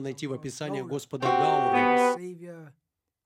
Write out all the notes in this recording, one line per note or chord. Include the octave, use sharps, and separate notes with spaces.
C4 F#4 G4
B3